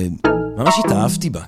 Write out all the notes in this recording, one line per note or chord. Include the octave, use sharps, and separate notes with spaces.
A#1 E3 D#4 A4 G#5 F6
E5 A#5 C6 C#6
E3 G3